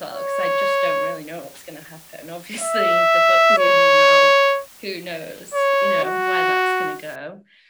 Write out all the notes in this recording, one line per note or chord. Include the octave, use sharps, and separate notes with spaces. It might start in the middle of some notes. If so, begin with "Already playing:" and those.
C#5
E5
C#5
C#5
F#4